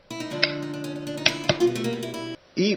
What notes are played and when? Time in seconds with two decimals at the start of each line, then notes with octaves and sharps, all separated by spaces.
0.10 E4
0.20 D#4
0.30 D3 F3 G#3 D4
0.63 D#4
0.74 D4
0.84 C#4
0.96 C#4
1.07 D4
1.17 D#4
1.28 E4
1.44 F4
1.60 B2 G3 F4
1.67 B3
1.75 A3
1.84 A#3
1.93 B3
2.03 E4
2.14 E4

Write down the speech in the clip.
E